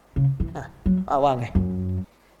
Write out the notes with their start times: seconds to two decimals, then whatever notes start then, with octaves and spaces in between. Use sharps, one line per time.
0.16 C#3
0.40 E3
0.86 F#3
1.55 F#2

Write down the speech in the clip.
เอาว่าไง